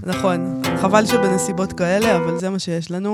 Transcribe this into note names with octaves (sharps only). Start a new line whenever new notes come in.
C3
E2 A#2 F3
G4 B4
A#3 B3 F4